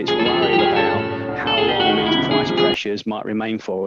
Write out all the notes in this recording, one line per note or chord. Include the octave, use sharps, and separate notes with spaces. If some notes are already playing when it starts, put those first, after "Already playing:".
Already playing: C#3 F3 G#3
D#2 G#4
A4
F3 G#4
F3 G4
G4
G2 G#4
C#4 A4
A2
C#4
C2
C2 A4
G#4
C2
G4
D#3 F#4
C#2
E4
C3
C3 G#4
F3
G#4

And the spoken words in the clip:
It's worried about how long these price pressures might remain for.